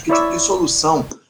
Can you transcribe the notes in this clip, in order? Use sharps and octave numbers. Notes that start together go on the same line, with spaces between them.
E4 C#5 D5 B5 C#6 E6